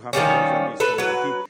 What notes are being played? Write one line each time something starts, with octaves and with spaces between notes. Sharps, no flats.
D#3 F3 G3 C#4
A4 B4
F#3 B4